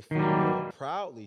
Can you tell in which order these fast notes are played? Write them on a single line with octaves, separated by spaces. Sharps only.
D#3 F#3 G3 A#3